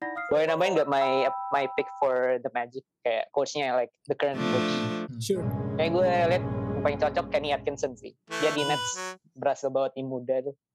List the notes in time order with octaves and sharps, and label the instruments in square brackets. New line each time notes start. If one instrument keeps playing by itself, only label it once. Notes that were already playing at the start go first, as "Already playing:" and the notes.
[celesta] D#4 E4 D5 F#5 B5 A#6
F5 D#6 F6 C7
B4 C5
C#5 G5 B5 C#6
C5 C#5 D#5 F#5 A#5
E6
[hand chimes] G5 B5 E6
[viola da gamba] F3 A3 D4
[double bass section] A#1 G2 C3 G#3 C#4
[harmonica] E3 A3
B4
F#3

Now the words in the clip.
Boleh nambahin nggak my my pick for the Magic kayak coachnya like the current Hmm, coach. hmm, hmm. Sure. Kayak gue liat yang paling cocok Kenny Atkinson sih. Dia di Nets berhasil bawa tim muda tuh.